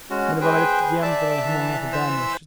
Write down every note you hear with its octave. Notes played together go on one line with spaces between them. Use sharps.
G#3 C#4 F#4
G#4 B4 C5 G5
D5 E5 A5
E3
C5 E5 E6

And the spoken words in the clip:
Men det var väldigt jämnt, det var ganska många för Berners.